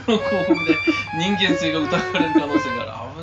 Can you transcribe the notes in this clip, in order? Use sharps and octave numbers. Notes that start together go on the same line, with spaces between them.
C#5
D6
G#5
C#5
F#4
A5
C5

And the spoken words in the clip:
の広告で人間性が疑われる可能性がある。